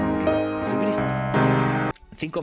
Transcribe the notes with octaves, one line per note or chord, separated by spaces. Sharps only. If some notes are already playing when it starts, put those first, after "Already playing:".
Already playing: G#2 G#3 C4 D#4 A#4
G#2 D#5
G#3 C4 D#4
C2
C3 D#3 G#3 D#4